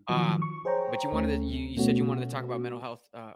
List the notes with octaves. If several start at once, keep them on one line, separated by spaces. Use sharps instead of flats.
D#3 F3 F#3
C#6
G#4 C5 C#5 G5 A#5
D2 A3 C#4
B2 A3 B3 C#4 F#4